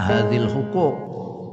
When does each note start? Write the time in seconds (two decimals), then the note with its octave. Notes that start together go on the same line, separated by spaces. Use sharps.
0.09 G#3